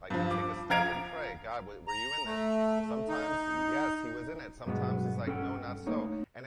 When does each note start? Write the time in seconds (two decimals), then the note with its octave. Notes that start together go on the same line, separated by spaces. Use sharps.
0.10 G2 F3
0.31 D6
0.70 F3 F5 A#5 G#6 D7 F7
1.88 A#5
2.25 A3
3.09 D#4
4.66 G2 B2 F#3 G#3 B3
5.26 G2 C#4 A4 F#5 G5
5.86 A3 A#3 D#4 C#5